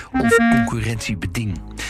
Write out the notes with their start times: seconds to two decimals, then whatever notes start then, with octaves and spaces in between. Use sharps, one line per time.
0.15 C4
0.23 A#3
0.31 A#4
0.39 A#3